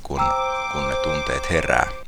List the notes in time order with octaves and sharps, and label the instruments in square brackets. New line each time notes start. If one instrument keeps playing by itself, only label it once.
[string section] C5 D6 [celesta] G5 A#5 E6